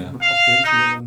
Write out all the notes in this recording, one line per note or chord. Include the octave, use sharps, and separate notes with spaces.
F5
D#4